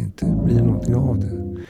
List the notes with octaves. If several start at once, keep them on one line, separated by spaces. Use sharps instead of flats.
A1 F2
E2 G2 F3
F2 A2
C4
F2
E2 G2
C4
F4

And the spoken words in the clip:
inte blir någonting av det.